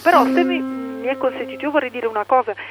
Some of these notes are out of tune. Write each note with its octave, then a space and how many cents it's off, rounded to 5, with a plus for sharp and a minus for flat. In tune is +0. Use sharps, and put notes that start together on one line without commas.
C4 +10